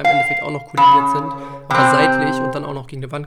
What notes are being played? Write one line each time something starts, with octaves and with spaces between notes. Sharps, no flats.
F5
C#3
C3 C4